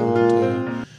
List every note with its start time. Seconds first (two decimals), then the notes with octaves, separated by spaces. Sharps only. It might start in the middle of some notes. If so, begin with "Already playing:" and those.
Already playing: A#2 G#3
0.15 F4
0.42 C4
0.66 A#2